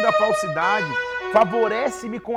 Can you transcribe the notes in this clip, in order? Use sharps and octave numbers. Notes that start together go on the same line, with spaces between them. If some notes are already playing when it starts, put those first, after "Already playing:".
Already playing: D#5
B4
B4
F#4
F#4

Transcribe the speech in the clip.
da falsidade, favorece-me com